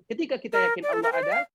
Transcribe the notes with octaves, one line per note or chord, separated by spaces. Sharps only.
A#4
D5
A4
A#4
C5
D5
F5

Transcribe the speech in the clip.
ketika kita yakin Allah ada